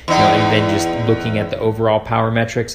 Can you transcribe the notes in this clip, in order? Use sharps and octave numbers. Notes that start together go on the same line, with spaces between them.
E2 D#4